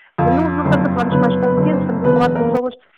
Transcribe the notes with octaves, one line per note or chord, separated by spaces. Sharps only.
F2 F4 F5
F#1 C4 C5
F#1 B3 B4
B3 B4
F#1
C4 C5
E1 B3 B4
A#3 A#4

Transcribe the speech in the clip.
Não, não estamos a falar dos mais competentes, estamos a falar de pessoas